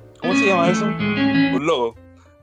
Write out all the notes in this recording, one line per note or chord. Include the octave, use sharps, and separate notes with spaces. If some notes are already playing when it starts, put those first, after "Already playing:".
B3
A2 C#4
E3 A3
A2 G#3
C#4
E3 C#4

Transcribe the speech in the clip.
¿cómo se llama eso? Un logo.